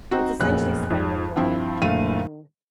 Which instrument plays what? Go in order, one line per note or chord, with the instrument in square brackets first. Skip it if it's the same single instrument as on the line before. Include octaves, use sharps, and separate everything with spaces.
[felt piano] C4 D#4 F#4
F1 F#2 A#2 B3 G#4 F#6
F2 G#2
G2 F3 C4 E4
F#1 A#2 D3 A3 F5 D#7